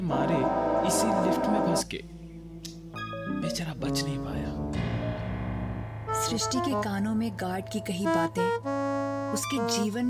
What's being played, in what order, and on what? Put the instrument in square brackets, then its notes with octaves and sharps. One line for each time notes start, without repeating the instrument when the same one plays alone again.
[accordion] A2 G3 B3 C4 D#4 E4
[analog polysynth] A1 D#6 G#6
[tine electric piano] C#5
G3 C4 D4
A#3 C#5 D5
[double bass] C#3
D2
A#1
B1
[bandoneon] A4
E3
A4
F4
G#3
[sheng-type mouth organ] E4
A#4
C#4
D6
A#3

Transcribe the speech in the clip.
मारे इसी लिफ्ट में फंस के बेचारा बच नहीं पाया। सृष्टि के कानों में गार्ड की कही बातें, उसके जीवन